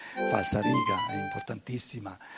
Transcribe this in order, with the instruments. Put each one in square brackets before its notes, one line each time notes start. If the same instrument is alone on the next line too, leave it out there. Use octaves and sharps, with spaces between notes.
[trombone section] G3 B3 F4 A4 C5 [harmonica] G5
[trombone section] A2 G3 D4 [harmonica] A5
[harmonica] C6
C6
B5
[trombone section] G2 D3 G3 [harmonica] G5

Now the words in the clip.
falsa riga è importantissima